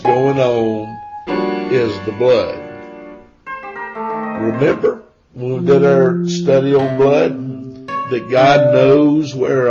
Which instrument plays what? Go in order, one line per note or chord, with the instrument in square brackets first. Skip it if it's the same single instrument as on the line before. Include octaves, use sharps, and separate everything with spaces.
[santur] G#5
[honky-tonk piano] F3 G3 A#3 D4 F#4 C#5
[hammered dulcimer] C5
G4
A#4
A3
D#3
D#5
C3
C5
[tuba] F3
[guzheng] C3
C#5
D3